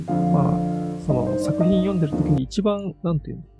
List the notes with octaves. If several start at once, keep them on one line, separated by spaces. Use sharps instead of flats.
F2 D3 F3 F5
G2 D#3 D#5
C5
D5
D#5
D#2 D3 F3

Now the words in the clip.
まあ、その作品読んでる時に一番、なんていうの、